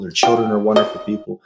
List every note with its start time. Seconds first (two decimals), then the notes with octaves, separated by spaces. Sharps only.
0.23 F4 G5
0.76 D#5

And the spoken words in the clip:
Their children are wonderful people.